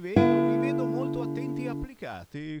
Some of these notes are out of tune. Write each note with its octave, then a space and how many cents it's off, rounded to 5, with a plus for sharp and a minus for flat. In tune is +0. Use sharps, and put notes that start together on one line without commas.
D3 -40 B3 -45 E4 +35